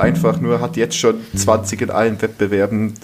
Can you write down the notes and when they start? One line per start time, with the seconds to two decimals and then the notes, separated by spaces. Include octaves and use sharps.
0.03 E3 F#3 A#3 C#4
1.34 G2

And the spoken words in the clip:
Einfach nur, hat jetzt schon 20 in allen Wettbewerben.